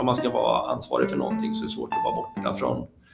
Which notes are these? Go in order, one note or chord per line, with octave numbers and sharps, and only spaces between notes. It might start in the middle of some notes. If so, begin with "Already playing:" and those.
D#4
G3
A3
A5
G2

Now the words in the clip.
Om man ska vara ansvarig för någonting så är det svårt att vara borta från